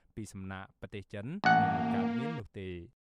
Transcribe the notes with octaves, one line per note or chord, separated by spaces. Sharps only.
A1 A#3 F#5